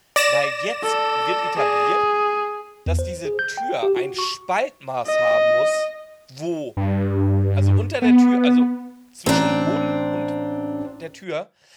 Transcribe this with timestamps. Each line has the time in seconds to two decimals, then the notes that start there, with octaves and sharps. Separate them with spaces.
0.16 D5 A#6 E7
0.82 A4
1.57 G#4
2.86 E2
2.99 C5
3.25 G#4
3.39 G6
3.57 G5
3.83 G4
3.97 F#4
4.19 C#6
5.06 D#5
6.77 G2
8.02 B3
9.26 A1 C4 D4 A#5 F#6